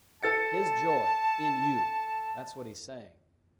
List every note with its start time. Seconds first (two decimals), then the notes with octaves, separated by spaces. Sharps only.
0.23 A4 A5 A6 C#7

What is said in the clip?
His joy in you. That's what he's saying.